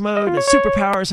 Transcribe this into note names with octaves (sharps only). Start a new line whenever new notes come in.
D#5
F4
C#5
C#5